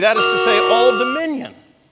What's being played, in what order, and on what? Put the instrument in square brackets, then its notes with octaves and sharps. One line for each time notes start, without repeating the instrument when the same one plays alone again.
[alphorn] F#4 [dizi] A#4 [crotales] D6 F6 F7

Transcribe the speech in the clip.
That is to say, all dominion,